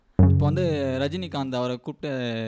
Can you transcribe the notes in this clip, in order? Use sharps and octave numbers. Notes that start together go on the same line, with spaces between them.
F#2 C#3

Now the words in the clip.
இப்போ வந்து ரஜினிகாந்த் அவரை கூப்பிட்டு